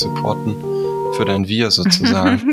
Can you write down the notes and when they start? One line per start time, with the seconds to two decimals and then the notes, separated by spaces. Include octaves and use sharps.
0.01 D3 F#3 A#3 A#4
0.63 G4
0.84 A#4
1.05 B4